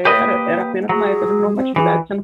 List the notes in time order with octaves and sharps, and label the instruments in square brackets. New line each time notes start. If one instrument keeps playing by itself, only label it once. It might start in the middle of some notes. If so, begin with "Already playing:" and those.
[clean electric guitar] G4 B4 D#5 [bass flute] A#4
[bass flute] A#3
[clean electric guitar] F#3 [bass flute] G#4
[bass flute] C4
[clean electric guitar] E3 [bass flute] G#4